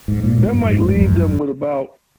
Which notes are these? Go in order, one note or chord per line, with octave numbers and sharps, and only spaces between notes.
G#2
A#2
G#2
F#2
G#2
F#2
E2
F#2